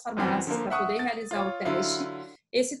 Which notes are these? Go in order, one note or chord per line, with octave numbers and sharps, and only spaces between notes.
F1 F#2 E3 C4 F#4
D3 F3 A#3
E5 F#5 C#6 D#6
A6
F4 C#5
D3 F#3 E4 F4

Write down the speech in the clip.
farmácias para poder realizar o teste. Esse